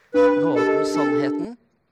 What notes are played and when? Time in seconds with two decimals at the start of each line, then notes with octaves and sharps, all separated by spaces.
0.14 D4 B4
0.55 G4 A4 A#4 D#5
0.94 D4 A4